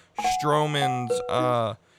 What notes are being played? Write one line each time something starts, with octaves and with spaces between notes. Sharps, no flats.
G#5
F#5
G#5
F#5
B4
D#4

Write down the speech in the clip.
Strowman's uh,